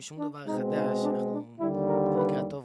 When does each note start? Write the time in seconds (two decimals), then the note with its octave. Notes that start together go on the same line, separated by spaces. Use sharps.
0.19 D4
0.46 B2 G#3 C4 D#4
0.75 D#4
1.02 D4
1.32 D4
1.59 D#2 D3 G3 E4
1.88 A#4
2.16 B4